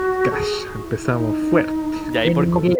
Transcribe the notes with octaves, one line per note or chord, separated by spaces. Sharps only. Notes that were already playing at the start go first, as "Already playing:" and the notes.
Already playing: F#4
A4
G#4
F#4
E4
E4
D#4
E4
A4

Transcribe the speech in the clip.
Cash, empezamos fuerte. Ya, ¿y por,